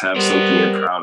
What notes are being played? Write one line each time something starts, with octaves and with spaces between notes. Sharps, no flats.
G3 B3 A#4 C5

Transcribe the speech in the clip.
have something you're proud